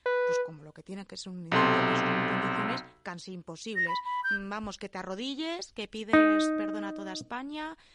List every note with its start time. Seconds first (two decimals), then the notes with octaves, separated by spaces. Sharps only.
0.06 B4
1.52 B1 C3 A4 C6
3.76 A#6
3.88 B5
4.05 B5
4.24 G6
6.13 D#4